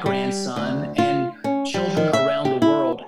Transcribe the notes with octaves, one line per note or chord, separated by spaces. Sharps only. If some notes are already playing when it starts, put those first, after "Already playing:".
G3
D2
F4
C#4
G3
D#3
E5
G4
E4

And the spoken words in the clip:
grandson and children around the world